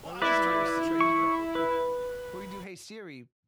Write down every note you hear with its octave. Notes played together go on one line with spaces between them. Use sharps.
E4 B4 D5
C#6
B4